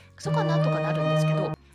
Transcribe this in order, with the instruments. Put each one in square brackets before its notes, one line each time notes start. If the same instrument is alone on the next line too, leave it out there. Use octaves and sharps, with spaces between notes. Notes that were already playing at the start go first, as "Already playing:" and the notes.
[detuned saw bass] D#3 [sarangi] D5
[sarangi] D#5
D#5